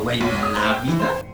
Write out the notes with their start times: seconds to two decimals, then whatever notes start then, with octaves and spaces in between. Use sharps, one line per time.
0.21 B1
0.43 D#6
0.57 C5
0.71 G5
0.88 E3
0.99 C5